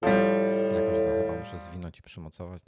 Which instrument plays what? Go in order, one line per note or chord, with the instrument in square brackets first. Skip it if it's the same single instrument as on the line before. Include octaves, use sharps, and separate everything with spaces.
[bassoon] A2 [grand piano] F3 G3